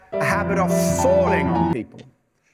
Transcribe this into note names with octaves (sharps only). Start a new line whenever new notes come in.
G3 D5 E5
F2
F2
G3 D5 E5
F2
G5 A5
G3
G3 G5 A5
E2
G#5 A#5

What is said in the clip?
a habit of falling on people,